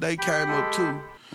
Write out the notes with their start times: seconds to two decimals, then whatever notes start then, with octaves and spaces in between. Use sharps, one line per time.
0.18 G4 G5 B5
0.48 G#3 A4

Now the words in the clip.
They came up too.